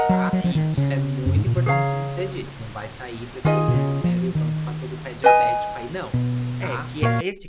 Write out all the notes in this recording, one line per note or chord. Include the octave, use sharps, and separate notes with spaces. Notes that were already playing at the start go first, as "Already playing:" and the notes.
Already playing: A#4 D#5 F#5 A#5
F#3
F#3
F3
D#3
C#3
F#2
G#2
A#2
B2
C#3 G#4 C#5 F5 A#5
D#3 F4 G#4 D#5
B2
C#3
F3
D#3
B4 D#5 G#5
B2
A#2 F#4 A#4 C#5 F5